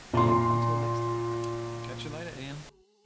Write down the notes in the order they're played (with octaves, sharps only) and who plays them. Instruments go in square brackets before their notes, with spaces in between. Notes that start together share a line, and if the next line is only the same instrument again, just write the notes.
[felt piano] A#2 C6